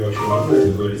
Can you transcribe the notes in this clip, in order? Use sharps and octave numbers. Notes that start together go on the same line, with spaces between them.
A#5 D6
D#5 C6
D#4 G4
F#2